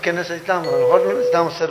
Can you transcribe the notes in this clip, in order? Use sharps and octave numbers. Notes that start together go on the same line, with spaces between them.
B4